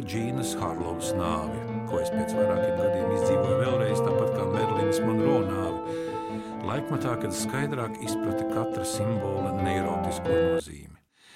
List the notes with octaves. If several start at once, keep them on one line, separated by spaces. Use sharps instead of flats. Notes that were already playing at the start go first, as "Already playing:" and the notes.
Already playing: E2
G3
E2
E2
D3
F3
A3
A#2
A3
F3
A3
F3
F3
F3
A#3
C3
C3
C3
A#3
C3
A#3
A4
E3
A3
E3
E4
A4
E3
A4
A3
D3
E4
D3
A3
A3
A3
A3
E4
C4
C4
C4
C3
G3
C4
G3
F2
F2
E3